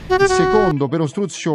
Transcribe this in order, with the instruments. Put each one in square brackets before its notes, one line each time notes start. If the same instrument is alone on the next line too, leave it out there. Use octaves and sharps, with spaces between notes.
[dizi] F#4
G4
F#4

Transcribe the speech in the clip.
Il secondo per ostruzione